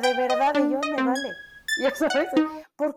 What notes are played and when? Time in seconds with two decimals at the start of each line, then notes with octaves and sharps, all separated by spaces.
0.03 G5
0.30 D#5
0.55 D4
0.83 D#5
0.98 C4
1.15 G#6
1.68 A6
2.10 F#5
2.37 D#4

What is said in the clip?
de verdad, y yo, me vale. Y eso ¿por